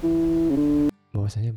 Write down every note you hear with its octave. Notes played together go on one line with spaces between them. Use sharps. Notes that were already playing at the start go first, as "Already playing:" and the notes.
E3
C#3
D3